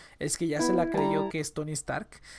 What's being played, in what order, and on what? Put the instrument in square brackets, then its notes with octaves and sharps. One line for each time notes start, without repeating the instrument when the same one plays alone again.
[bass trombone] B3 [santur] E4
[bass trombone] G3 [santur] A5 A#5